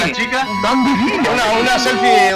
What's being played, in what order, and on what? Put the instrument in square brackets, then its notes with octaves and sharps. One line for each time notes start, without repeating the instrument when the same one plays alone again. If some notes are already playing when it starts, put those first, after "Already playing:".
[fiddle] B3
B5 C#6
F#4 A#4
[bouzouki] B3 G4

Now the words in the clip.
la chica. Tan divino. Una, una selfie,